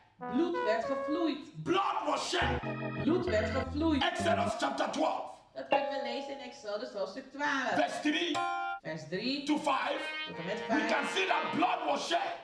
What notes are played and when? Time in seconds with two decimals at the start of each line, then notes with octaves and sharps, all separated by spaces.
0.21 B3
0.53 B4
0.83 C#5
2.41 D#2 C3 B3 F4 B4
2.63 C3 A3 D#4 D#5 G#5
3.09 B2 A#3 B3 E4
3.27 F2 A3 B4 E5 F5 G6
3.66 E2
4.19 G2 G3 G#3
5.72 C#5 D5 G#5
8.35 F4 G5
9.95 D#4
10.34 A#2 A#4
10.76 F3